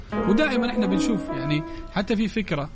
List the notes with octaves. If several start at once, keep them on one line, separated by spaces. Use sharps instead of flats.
G#3
A#3
B3
B3
C#4
D#4
E4